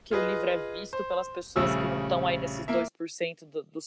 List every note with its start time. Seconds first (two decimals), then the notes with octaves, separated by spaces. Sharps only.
0.11 F4 G#4 B4 D#5
0.93 C5
1.56 A#1 C#3 G3 A3 E6
2.68 A#3 E4 E5